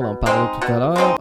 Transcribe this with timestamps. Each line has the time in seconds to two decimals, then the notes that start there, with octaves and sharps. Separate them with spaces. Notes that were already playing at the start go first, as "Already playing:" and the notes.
Already playing: B2
0.26 G#3 C4 D#4
0.62 B2
0.96 G#3 C4 D#4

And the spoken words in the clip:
On en parlait tout à l'heure.